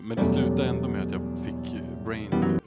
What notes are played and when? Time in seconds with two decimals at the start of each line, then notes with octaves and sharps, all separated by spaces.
0.17 E2 B2 F#3 G3 A3 C#4
2.32 F#2 E3 G3 B3
2.42 F#3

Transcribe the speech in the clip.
men det slutade ändå med att jag fick brain,